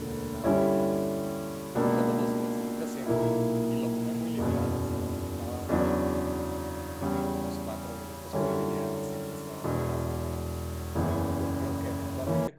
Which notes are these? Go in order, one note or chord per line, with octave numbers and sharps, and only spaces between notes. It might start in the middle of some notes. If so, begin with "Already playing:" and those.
Already playing: E1 D2 D3 A#3
G2 D3 G3 C#4 E4
C#2 B2 A#3 D4
B1 A#2 A#3 E4
F#1 E2 B2
E2 C#3 F#3 B3 D4
E2 C#3 G3
F#2 D3 G3 C#4 E4
E1 E2 B2
F#1 E2 C#3 E3
C#3 E3 A#3 C#4